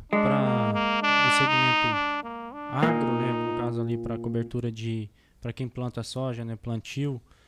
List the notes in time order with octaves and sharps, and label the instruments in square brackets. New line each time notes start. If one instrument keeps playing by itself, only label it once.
[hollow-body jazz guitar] G#3 [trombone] D4
[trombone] A#3
A#3
D4
D#4
D4
A#3
D4
[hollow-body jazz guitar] A#2 A#3 [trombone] D#4